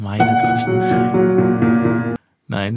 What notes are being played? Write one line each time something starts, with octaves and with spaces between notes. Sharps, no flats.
A#2 F#5
A#2
F#3
A#2
F#3
A#2
A#2
A#2